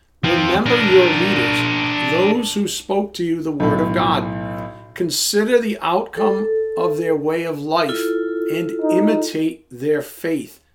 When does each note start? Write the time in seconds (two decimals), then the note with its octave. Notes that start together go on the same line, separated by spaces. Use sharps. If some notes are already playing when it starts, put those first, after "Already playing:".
0.24 F3 C4
0.66 D4 A#4
3.60 B1 A2
6.17 A4
7.89 E4 F4 A4
8.82 D#4